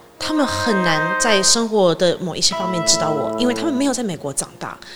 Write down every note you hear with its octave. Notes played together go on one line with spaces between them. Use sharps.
D#4 C5
A2 E5 B5